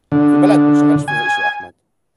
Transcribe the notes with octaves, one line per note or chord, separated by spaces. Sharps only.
D3
G#5